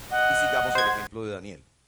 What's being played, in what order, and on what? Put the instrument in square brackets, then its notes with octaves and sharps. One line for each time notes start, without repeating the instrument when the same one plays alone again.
[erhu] D#5 [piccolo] F#5
[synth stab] C5 G#6